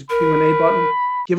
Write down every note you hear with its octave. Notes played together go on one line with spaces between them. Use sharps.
A#4 B5